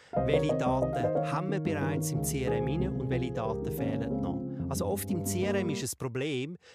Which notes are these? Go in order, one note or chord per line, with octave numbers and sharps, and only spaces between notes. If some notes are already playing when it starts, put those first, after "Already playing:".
F5
C2 C5 D#5
D#3 A#4 C#5
C3 C5 D#5
C2 C5 D#5
D#3 D#5
F5
D#3 C5 D#5
D#3 C#5 F5
D#3
D#3
G2
D#3
D#3
C#2
C#2
D#3 G#4 C5
C#2
C2
C2
F3
F3
C5
C#2 G4 A#4
D#3
C3 A#3 C#4
C#2
C#3 G#3 C4
F3
C#3
F2
G2
G2
G2
G2
G2 G3 A#3